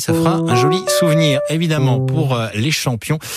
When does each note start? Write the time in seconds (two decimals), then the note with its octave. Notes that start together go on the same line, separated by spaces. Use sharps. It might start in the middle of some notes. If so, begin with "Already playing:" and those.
0.09 E3
0.51 F#4
0.87 D5
1.78 C3